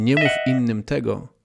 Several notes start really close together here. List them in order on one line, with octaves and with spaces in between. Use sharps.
E5 D#5 F#5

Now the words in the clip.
nie mów innym tego,